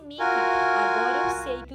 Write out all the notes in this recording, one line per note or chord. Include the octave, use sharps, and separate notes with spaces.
F4 F#4 A#4 G#5